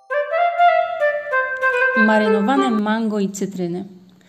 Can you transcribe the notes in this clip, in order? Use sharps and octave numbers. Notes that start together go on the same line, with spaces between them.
C5
D5
E5
F5
F5
E5
D5
C5
C5
B4
C5
C5
A4
G4